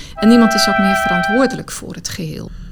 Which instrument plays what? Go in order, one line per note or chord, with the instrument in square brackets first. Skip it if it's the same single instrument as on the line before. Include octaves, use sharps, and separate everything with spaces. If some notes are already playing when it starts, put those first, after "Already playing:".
[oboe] E5 [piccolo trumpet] G5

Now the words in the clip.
En niemand is ook meer verantwoordelijk voor het geheel.